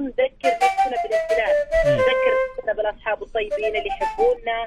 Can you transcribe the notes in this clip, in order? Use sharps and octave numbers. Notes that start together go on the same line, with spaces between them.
F5
G5
G5
F5
E5
E5
D5
E5
D5
C5
D5
E5
F5
G5
A5
G5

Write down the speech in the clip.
نذكر نفسنا بالامتنان. نذكر نفسنا بالأصحاب الطيبين اللي يحبونا.